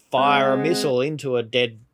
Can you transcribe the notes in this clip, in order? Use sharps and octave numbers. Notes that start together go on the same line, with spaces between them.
G#3 C4 F#5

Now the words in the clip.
fire a missile into a dead